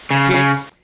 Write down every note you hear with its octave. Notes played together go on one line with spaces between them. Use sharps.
C#3
C#3